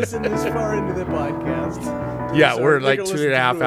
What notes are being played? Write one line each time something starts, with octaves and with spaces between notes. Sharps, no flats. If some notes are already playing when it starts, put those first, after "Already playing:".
D2
D3 B3 E4
D2
D3 B3 E4
E1
E2 E3 D4
E1
E2 E3 D4
B1
B2 B3 D4
B1
B2 B3 D4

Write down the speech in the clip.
listen this far into the podcast. To Yeah, uh, we're like you're two gonna and a listen half to it.